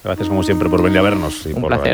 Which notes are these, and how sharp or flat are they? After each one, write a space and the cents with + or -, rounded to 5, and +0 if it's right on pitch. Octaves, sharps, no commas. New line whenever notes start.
D#4 -15